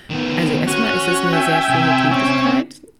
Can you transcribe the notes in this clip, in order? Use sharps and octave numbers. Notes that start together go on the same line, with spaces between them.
D#3 B3
C#4 F#4
E5 G5 G#5
C3
C4 C#4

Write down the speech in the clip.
Also erstmal ist es eine sehr schöne Tätigkeit,